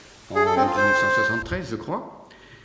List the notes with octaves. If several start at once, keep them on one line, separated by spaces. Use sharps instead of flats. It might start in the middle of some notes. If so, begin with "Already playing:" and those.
G#4
A4
C4
F4
C5